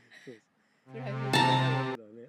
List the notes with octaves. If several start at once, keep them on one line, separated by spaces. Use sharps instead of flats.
C3
A5 A#5